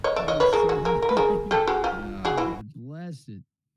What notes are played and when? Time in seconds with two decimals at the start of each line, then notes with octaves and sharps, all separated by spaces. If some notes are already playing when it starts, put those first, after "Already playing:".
0.04 C#5 D#5
0.16 D5 E5
0.28 C#5 D#5
0.40 B4 C#5
0.53 G#4 A#4
0.69 F#4 G#4
0.85 G#4 A#4
1.02 A#4
1.09 B4
1.17 G#4 A#4
1.51 G4 A4
1.68 F#4 G#4
1.84 F4 G4
2.25 F#4 G#4
2.37 E4 F#4